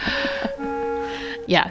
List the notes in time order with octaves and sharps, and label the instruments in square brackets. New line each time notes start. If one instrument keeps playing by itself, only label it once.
[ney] C#5
[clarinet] C#4 [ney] A#4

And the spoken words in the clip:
Yeah.